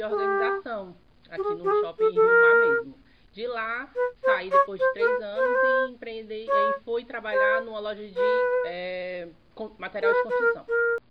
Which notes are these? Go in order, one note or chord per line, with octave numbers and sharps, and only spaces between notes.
G#4
G4
G4
G#4
G4
G#4
A4
A4
A#4
B4
C5
C#5
C5
A#4
B4
C5
B4
C5
C#5
C5
B4
A#4
B4
B4
A#4
A#4